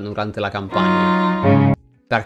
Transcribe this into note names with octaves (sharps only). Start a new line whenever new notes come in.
F#3 D#4 F4
G#2 C#3